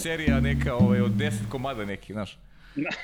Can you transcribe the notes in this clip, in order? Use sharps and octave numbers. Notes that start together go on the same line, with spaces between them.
C#2 A#3
A2 G3 G#3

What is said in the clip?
serija neka ovaj, od 10 komada neki, znaš.